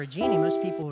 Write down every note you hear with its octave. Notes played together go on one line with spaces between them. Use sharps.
E4 G4